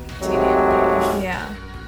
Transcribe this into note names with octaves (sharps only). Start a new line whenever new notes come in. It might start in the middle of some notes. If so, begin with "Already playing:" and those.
G#1 C3 F#3 G#3 A3 G4